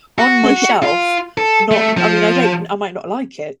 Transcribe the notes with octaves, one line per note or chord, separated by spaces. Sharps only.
F#4
F4
A4
A3
F3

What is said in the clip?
on my shelf. Not, I mean, I don't, I might not like it.